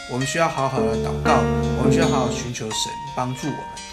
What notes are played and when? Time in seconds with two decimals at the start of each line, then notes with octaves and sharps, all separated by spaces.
0.77 D2 A3
1.25 A#3 F6 A#6 F7
1.83 C3 A3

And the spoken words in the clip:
我们需要好好的祷告，我们需要好好寻求神帮助我们。